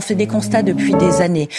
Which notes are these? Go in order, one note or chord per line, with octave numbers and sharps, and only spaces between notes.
A2
G#3
C#2
C#3 G#3
D#2 A4 C#5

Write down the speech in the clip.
fait des constats depuis des années.